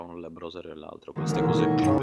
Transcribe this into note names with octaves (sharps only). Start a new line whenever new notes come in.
D#3 G#3 A#3 C4 F#4
A1 C#4 A#4
B2 G#3 A#3 D#4 E4
D#5 G#5 C#6
F#2